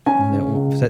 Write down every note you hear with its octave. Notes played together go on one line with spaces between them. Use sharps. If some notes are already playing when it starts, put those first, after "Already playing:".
C#4 G#5
C#3
C#2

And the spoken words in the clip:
on, est, on,